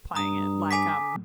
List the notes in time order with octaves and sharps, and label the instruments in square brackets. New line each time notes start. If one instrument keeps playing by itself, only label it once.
[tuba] G2 [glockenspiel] A#5 D#6
[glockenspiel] G#5 D6 B6